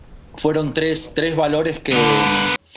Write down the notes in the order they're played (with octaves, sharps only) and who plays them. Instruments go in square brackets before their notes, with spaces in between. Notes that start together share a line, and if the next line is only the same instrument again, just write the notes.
[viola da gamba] D3 [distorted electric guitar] B3 A#4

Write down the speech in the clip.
fueron tres, tres valores que,